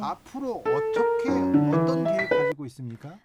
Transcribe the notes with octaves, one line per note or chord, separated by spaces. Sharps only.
A4
A#4
F#2
D3
E3
E5
B6
B4